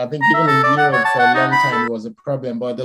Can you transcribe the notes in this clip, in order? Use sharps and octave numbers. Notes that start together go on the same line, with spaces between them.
A#5
E5
A4
D5
F#5
C#5
A5
F#5
D#4
B5
A4